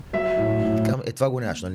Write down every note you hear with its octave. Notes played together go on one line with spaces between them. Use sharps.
F#3 E5
A2
A2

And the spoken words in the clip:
И така, е, това го нямаше, нали?